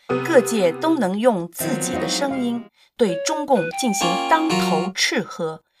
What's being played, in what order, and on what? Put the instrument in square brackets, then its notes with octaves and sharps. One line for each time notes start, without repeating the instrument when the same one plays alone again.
[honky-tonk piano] C3 B3 D#6
[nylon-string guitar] D#3 E5 [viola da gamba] F3 F#3 B3 [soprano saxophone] C4
[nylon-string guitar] G#3 D#4 F5 [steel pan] E4 F#4 D#5
[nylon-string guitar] C3 [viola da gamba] G#3 [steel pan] F5
[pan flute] C#5
B4
G5
[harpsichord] A#3 C#4 F4
F#3 F4 A#4